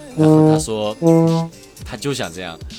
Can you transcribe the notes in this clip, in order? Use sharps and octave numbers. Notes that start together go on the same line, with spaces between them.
D#3
E3